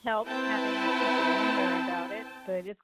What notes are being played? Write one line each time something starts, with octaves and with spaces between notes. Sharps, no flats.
C4 E4 B4 G5 A5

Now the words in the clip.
helps having a sense of humor about it, but it's